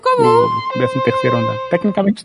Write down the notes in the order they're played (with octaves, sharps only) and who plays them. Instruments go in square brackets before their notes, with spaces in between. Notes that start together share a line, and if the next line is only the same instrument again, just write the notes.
[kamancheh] C6
C5